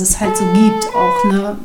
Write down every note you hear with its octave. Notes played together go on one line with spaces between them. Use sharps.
A4
B4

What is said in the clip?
es halt so gibt. Auch, ne?